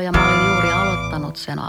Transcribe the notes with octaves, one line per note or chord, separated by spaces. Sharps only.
A#1 E2 A2 F5 D6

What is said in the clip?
ja mä olin juuri aloittanut sen,